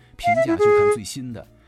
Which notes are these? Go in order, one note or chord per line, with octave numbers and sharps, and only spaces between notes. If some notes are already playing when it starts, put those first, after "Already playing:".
F5
E5
E4
G#4